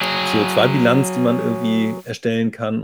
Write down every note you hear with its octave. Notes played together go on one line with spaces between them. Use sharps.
F#3 G#4